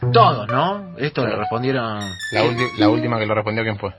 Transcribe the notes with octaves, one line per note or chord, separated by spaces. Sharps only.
B2
D5
F#5
A#6
A6
F4
C#6
D#4